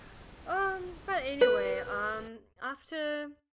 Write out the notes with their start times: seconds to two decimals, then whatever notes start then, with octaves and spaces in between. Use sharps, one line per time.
1.41 B4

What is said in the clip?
Um, but anyway, um, after